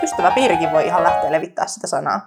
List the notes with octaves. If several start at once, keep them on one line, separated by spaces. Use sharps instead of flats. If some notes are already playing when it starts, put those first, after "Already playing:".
Already playing: F5 G5
A#5
G5 A5
G#5 A#5
G5 A5
F#5 G#5
E5 F#5
D#5 F5
C#5 D#5
F#5 G#5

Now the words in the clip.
ystäväpiirikin voi ihan lähteä levittää sitä sanaa.